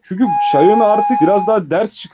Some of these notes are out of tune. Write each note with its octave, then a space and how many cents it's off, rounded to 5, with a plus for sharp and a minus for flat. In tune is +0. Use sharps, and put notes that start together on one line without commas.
G#5 -15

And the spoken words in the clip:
Çünkü Xiaomi artık biraz daha ders